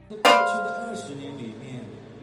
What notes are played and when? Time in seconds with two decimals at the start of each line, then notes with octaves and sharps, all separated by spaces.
0.25 B4 C5 D5 F5